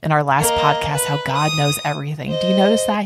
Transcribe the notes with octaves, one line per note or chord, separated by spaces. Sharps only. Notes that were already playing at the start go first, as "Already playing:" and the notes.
A#3 D#5
B4
D#6
C5 D#5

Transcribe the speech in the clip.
in our last podcast how God knows everything. Do you notice that?